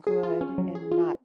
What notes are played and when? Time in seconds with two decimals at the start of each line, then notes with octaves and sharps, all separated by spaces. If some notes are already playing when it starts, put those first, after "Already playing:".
0.07 G#4
0.23 F4
0.41 C#4
0.58 F#3
0.75 G#4
0.92 F4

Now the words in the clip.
good and not